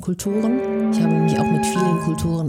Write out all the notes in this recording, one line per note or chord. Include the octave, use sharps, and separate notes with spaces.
D#2 G3 A3
G#5
D#3 C6